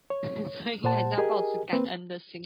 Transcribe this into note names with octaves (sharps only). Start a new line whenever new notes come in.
C#5
A#2 C5 F#5 A5
G4 G#4 A#4 D#5 G#5
A#3 C4 B4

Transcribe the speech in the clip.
所以还是要保持感恩的心。